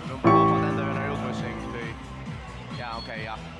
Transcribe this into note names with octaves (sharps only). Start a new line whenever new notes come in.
A1 G4 C#6